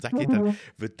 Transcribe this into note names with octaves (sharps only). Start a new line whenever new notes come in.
B3
D4
C#3
C4
G#3